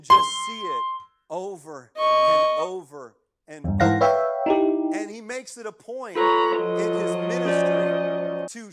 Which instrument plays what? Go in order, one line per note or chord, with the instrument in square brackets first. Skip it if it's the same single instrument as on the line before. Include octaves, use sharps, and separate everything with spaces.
[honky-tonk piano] C6
[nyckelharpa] D#5 C#6
[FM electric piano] E2 G2
G#2 E3 C5 F5 F#5 A#6
B4 C#5 E5 F5 G5
D#4 E4 G4
[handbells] F4 A4 B4 [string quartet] C#5 A#5 B5
[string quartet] F3 F#3 D#5
[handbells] C#4 C5 D5